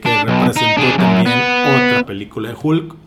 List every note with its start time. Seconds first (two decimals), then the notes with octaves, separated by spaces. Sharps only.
0.06 D4
0.28 B1
0.57 D#4
0.77 D4 G#4
0.98 F#2
1.25 B3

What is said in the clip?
que representó también otra película de Hulk.